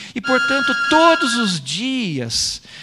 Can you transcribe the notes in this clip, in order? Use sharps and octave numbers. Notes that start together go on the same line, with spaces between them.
F6 G#6